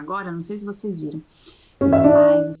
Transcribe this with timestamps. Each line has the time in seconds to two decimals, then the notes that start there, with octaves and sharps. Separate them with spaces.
1.81 C#4
1.93 E5
2.04 D4